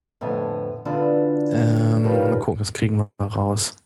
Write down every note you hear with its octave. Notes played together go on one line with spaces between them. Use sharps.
F2 A2 D3 B3 G#5
D3 E3 B3 D4 F4 F#4
C#3 F3 G3 D#4 A#4 B4